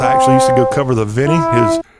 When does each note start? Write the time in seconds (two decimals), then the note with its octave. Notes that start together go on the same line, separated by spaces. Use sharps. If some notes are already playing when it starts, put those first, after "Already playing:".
Already playing: C4
1.26 E4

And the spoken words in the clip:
I actually used to go cover the Vinny, his